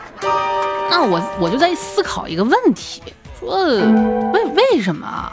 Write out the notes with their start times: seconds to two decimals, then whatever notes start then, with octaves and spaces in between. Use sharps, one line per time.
0.22 G4 D5 A#5 D#6
3.78 A3 B4 F#5 G5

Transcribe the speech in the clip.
那我我就在思考一个问题，说为为什么？